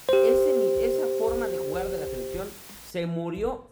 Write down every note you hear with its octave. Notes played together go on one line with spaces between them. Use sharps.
G4 C5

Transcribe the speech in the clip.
ese, esa forma de jugar de la selección se murió